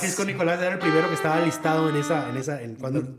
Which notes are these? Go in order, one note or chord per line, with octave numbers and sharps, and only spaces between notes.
G4 A4
D#4 E5
D4 D#6